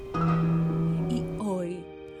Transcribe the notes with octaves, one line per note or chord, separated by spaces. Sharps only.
E3 D#6
E6
D#6
E3
E3
F#2